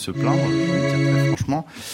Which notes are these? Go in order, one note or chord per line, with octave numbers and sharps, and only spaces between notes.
C#3 E4 C#5 B6 C#7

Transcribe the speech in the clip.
se plaindre, je vais le dire très franchement.